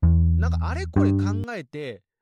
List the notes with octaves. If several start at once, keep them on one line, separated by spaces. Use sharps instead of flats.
E2
G2